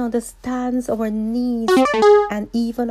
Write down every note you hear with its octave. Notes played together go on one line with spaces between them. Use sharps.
F#4
C4
D5
A3
G#4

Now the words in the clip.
understands our needs and even